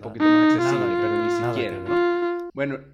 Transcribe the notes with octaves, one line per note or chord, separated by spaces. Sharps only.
D#4
F4
F4